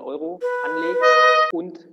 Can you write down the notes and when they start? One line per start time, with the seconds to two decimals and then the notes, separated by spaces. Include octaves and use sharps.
0.42 B4
1.01 D#5